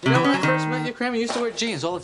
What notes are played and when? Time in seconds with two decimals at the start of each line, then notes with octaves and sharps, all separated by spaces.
0.06 C3
0.15 E3
0.24 C#4
0.34 F#3
0.43 D#3